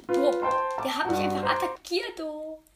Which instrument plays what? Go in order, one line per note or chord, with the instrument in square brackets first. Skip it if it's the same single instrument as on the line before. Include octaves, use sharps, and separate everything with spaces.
[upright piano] F4 B4
C5 G5 A5 C6
A5 D6
G2 F#4
C5 A#5 D6